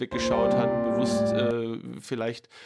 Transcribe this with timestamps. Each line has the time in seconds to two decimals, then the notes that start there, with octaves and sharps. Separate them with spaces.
0.11 A#2 C5
0.30 G3 D5
0.49 C3
0.67 A#2
0.86 G3
1.04 A2 D5
1.23 A2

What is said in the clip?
weggeschaut hat, bewusst äh, vielleicht